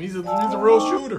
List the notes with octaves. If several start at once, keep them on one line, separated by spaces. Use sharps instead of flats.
D5 F5 G#5 A5 E6
C4 C5 D#5
D4 D#4 G5 G#5 C#6 D6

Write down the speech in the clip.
He's a he's a real shooter.